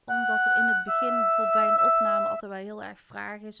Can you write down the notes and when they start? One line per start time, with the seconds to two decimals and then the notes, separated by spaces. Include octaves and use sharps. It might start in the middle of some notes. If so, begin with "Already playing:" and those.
0.10 F#5
0.89 E5
1.78 E5